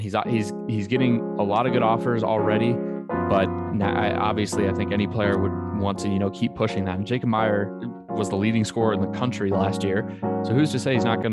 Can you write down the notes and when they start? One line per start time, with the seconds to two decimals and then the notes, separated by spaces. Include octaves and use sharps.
0.25 F3 G#3 C#4
0.96 F3 G#3 C#4
1.67 F3 G#3 C#4
2.38 F3 G#3 C#4
3.09 F#2 F3 B3 F4 B4
3.81 F#2 F3 B3 F4 B4
4.52 F#2 F3 B3 F4 B4
5.23 F#2 F3 B3 F4 B4
5.95 F#3 C#4 F4 A#4 F5
6.66 F#3 C#4 F4 A#4 F5
7.37 F#3 C#4 F4 A#4 F5
8.09 F#3 C#4 F4 A#4 F5
8.80 G#2 F#3 C#4 F#4 A#4
9.51 G#2 F#3 C#4 F#4 A#4
10.22 G#2 F#3 C#4 F#4 A#4
10.94 G#2 F#3 C#4 F#4 A#4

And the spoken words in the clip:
he's he's he's getting a lot of good offers already but now, I, obviously i think any player would want to you know keep pushing that. And jacob meyer was the leading scorer in the country last year. So who's to say he's not going